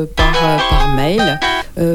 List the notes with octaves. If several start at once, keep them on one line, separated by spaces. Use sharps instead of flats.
E4 F4 A5 D6
F#4 B4 E5 G#5
E4 G4 C5 C#6
G#4
D#5 G5
E4 F#4 G5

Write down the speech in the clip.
par, par mail